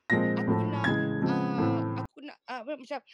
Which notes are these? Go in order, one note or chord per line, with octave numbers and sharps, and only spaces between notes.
A#2 F3 G#3 C4 A#6
A2 F3 A3
C#3 E3 G#3 G#6
C#3 F3 G#3 C4
A2 E3 A3 C4